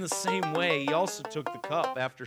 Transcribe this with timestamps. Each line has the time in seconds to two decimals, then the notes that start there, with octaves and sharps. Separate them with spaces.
0.12 G3
0.28 A#4
0.43 G4
0.55 C#3
0.70 C#5
0.88 D4
1.08 G#3
1.25 A3
1.46 F4
1.64 G3
1.84 C4